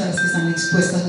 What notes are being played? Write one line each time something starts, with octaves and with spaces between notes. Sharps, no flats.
G6